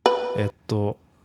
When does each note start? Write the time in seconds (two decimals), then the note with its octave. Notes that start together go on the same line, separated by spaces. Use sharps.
0.06 B4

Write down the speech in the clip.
えっと、